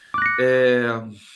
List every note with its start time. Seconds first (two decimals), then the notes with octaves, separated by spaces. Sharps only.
0.14 D6
0.18 F#6
0.22 A#6
0.26 C#7